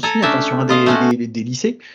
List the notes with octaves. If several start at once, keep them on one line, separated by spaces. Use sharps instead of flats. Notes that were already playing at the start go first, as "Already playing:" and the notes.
A4 G#5 A#5
A3 C#4 D4 E5
F4 D#5 F5
A3 C#4 F#4